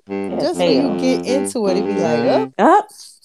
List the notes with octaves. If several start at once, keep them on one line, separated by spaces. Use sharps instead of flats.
G2
F2
F2
G2
F2
G2
A#2
C3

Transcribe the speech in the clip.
as Just when you get into it, it'd be like, up. up.